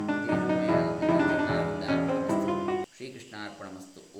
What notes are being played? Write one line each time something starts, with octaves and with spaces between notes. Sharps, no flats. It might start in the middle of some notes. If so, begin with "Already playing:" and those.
Already playing: G#2 D#3
D4
F#2 D3 D#4
D#4
E2 B2 E4
D#4
F2 C3 D#3 E4
D4
D#4
D4
E2 B2
E2 B2 C#4
C4
G2 D#3 E4
F4
F#4